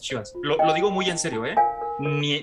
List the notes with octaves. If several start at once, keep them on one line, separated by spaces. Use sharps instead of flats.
C5
F4
D#4 D#5 G5
A#4
D#4
D#4
A#4 F5 G#5
A#4
A#4